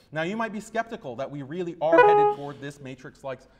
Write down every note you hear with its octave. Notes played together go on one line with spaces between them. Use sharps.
E4
B4
G#4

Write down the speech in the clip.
Now, you might be skeptical that we really are headed toward this matrix like